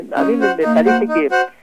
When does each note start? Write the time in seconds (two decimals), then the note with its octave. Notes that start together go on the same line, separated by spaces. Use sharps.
0.17 C#4 D#4
0.40 F#4 C5 F#5
0.62 A#3 D#4
0.85 F#4 C5 F#5
1.08 D#4
1.31 F#4 C5 F#5